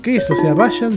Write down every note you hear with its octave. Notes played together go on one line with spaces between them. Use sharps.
C#5
F4
D#4
F4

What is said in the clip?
que eso, o sea, vayan,